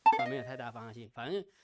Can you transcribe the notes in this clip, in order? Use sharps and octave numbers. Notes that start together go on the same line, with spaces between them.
A5
A4
F5
D#5